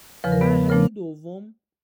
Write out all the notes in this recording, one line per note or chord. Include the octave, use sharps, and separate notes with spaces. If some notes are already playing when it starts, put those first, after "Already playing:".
E2 C#3 F3 B4
A#4
B3 B4
C#3 F3 A3 D4 A#4